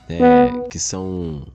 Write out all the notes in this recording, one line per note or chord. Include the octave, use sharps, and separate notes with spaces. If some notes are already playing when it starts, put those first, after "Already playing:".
B3